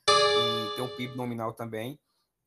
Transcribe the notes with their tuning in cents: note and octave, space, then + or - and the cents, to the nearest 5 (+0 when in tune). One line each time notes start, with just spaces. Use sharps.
G#4 +0 D5 +0 D6 -10